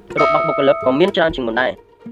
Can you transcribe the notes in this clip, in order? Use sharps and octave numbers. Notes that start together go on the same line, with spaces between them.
E5 D#6 E6 C#7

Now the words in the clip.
របស់បុគ្គលិកក៏មានច្រើនជាងមុនដែរ